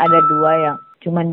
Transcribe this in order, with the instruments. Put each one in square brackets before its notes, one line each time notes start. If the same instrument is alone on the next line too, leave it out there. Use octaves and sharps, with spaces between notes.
[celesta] E6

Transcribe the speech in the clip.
ada dua yang cuman